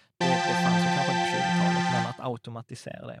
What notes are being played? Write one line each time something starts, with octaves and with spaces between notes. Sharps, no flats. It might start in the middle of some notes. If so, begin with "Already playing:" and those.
F3 G5 A5 G6 A6 B6